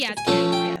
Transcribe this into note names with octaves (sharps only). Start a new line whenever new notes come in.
G#5
F3 A3 C#4 A5
G5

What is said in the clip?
Yeah, it's it's, Canada, Canadian, right? yeah.